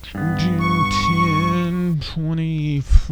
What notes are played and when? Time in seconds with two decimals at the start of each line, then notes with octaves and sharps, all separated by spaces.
0.15 G2 B3
0.60 C#6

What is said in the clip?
10, 20,